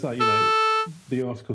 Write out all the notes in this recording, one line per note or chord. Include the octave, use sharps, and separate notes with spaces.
A4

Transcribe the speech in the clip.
say, you know, the article